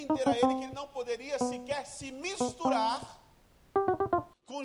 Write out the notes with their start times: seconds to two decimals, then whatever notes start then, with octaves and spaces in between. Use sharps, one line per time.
0.10 D#4
0.26 C#4
0.43 C4
1.41 B3
2.40 B3
2.65 C4
3.76 G4
3.88 F#4
4.00 G4
4.13 F4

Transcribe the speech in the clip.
inteira a ele que ele não poderia sequer se misturar com